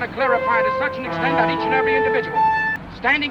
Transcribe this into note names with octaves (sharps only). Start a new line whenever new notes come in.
C5
E3
A4
A5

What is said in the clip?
to clarify to such an extent that each and every individual standing